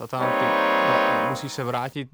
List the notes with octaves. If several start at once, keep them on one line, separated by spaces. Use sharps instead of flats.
G3 A#3 C4 D#4 B4 C#5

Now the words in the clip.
Atalanty, vr- musí se vrátit,